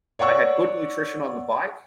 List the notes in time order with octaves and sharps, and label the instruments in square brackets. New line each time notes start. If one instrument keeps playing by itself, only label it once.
[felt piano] C#5 D5 F#5 C#6 E6